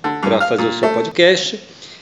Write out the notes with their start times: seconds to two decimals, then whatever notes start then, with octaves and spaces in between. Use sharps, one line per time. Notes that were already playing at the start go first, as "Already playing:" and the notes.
0.04 D3
0.23 G2
0.40 F5
0.58 A#2
0.83 A3